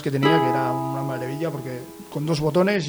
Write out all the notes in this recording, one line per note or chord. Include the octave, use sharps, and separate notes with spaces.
E4 G#4